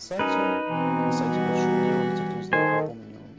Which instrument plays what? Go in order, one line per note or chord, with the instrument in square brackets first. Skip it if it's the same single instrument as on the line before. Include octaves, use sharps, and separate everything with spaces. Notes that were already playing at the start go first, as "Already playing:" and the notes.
[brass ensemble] F#2 A#4 A#5 [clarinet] C#4 [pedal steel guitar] D#4 B4
[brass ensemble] B2 [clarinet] E3 [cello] C4
[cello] G3 F#4
[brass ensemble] D#3 A4 [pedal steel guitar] C5 G#5